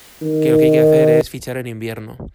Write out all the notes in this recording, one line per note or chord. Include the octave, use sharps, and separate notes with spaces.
D#3